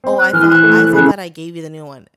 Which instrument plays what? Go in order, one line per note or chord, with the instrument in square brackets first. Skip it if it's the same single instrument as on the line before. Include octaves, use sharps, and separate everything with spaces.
[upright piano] C4
[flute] F#6
[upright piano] E3 [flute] F6
[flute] F#6
[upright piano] A3
C#3